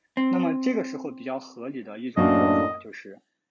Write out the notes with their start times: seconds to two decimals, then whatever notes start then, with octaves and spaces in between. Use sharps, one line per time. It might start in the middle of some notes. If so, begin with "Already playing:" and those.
0.17 C4
2.17 F#2 A2 A#3 D4 F#4 D#5